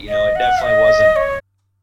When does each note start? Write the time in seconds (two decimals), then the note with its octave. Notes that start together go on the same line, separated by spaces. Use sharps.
0.08 D#5
0.36 F#5
0.62 D#5
1.16 C#5